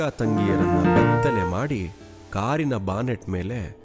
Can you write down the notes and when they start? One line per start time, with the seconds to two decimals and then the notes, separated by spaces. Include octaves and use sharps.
0.25 D3 F4
0.36 F3
0.48 D3
0.60 F3
0.73 D3
0.84 F3 A#4
0.96 A#2 D3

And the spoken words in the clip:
ತಂಗಿಯರನ್ನ ಬೆತ್ತಲೆ ಮಾಡಿ ಕಾರಿನ ಬಾನೆಟ್ ಮೇಲೆ